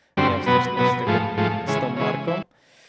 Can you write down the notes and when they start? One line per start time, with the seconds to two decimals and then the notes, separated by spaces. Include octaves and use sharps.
0.17 F#2 D3 G3 C4
0.46 B2 F#3 B3
0.77 B2 F#3 B3
1.07 G#2 F3 A3
1.37 G#2 F3 A3
1.67 C#3 E3 G#3
1.97 C#3 E3 G#3
2.28 E3